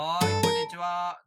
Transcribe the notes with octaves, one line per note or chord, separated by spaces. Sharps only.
G2 A4
A#4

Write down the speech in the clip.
はい、こんにちは。